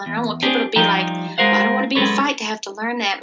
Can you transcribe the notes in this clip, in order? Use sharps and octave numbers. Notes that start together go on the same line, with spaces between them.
E2
C4 D4 G4 G#4
F3 G3 D#4 G5 A#5
G#3 G#4 A#4 C5 F5 F#5
F#3 G#3 C#4 A4 B4 C#5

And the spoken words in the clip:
And I don't want people to be like, well, I don't want to be in a fight to have to learn that.